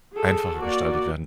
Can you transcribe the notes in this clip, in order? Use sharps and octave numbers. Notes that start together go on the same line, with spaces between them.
G#4 A4
A#3 F#4 D5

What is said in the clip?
einfacher gestaltet werden.